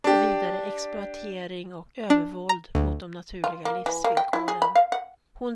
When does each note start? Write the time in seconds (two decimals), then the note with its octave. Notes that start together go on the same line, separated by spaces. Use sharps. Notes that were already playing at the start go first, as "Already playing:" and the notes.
0.04 D4 G4
2.10 D4
2.49 A#5
2.75 D2
3.44 F4
3.65 A#3
3.86 E3
4.04 A#3
4.17 G5
4.33 E4
4.48 G#4
4.62 B5
4.75 F5
4.92 F#5